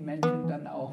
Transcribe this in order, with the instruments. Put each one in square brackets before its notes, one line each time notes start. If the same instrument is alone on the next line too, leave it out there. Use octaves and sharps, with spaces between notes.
[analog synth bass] E3 [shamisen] B3
[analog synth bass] E3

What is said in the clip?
Menschen dann auch